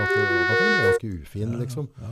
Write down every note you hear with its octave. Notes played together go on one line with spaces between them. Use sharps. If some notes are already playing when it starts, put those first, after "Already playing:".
Already playing: F#4
G4
F4
A#4
A#4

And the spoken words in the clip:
At, eh, da kan jeg bli ganske ufin, liksom.